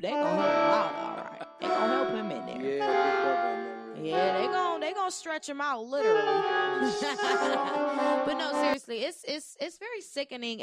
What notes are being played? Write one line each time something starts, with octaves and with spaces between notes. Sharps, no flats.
D4
D#4
D4 E4
E4 F#4
G#4
F4 G4
F#4 G#4
A4
G#4
G4
F#4 G#4
G#4
F4 G4
C4 D4
C#4
D4
C#4
C4 D4
C4 D4